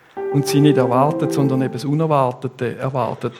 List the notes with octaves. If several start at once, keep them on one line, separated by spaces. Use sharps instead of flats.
G4
G4
G4
G4
C4
C4
E3
G4
A3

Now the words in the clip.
Und sie nicht erwartet, sondern eben das Unerwartete erwartet.